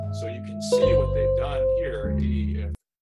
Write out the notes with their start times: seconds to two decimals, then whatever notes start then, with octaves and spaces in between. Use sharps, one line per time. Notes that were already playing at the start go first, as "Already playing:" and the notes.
Already playing: G2 D#3 G#3 E5
0.72 B4
0.82 G#1 G2 D3 C5
2.03 D#2 D3 F3 G#3